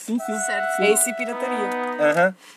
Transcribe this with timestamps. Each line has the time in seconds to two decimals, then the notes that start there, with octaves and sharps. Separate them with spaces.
0.20 E5 F#5
1.30 B3 D#4